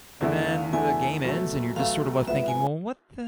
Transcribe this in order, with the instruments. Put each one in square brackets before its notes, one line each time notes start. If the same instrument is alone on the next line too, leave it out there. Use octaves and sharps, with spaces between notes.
[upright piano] E2 D3 A3 E4
[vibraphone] F5
[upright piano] E2 D3 A3 E4 [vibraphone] G#5
[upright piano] B1 B2 A3
[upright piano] B1 B2 A3 [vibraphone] F5
[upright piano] G#2 F3 B3 [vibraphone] E5
[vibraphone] G#5